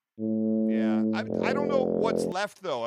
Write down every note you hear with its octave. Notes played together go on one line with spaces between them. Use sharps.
A2
F1